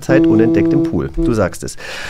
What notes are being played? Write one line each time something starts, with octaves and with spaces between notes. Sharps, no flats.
E3
E3